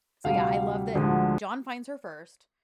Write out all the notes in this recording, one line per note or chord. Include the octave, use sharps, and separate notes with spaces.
D2 C3 G3 F5
D2 D3 F3 G#3